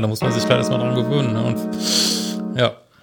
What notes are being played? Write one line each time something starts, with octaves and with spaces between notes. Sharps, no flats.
F#3 G#3 A3 D#4